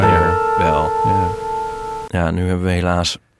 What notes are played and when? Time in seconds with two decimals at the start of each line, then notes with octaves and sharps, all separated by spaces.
0.02 A4 A#4